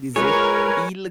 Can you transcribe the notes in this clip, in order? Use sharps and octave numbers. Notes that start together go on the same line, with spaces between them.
G#3 F4 G#4 A#4 B4 C#5 G#5